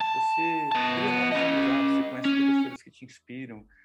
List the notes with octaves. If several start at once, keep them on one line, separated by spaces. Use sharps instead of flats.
A5
B3 A5
C#4 D#5
C#4